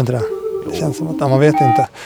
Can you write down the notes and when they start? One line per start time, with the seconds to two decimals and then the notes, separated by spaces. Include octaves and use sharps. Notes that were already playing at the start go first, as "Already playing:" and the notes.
0.19 A4
0.30 G4
0.41 A4
0.53 G4
0.64 D#4
0.76 G4
0.86 D#4
0.98 D#4
1.09 C4
1.20 D4
1.31 D#4
1.43 D#4
1.54 G5